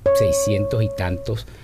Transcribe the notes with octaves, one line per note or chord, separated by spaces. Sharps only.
C#5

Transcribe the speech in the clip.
600 y tantos